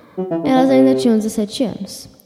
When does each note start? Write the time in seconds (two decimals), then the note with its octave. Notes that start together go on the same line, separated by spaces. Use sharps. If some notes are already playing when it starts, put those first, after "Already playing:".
0.18 F#3
0.31 E3
0.44 D3
0.56 E3
0.69 C3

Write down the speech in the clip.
elas ainda tinham 17 anos.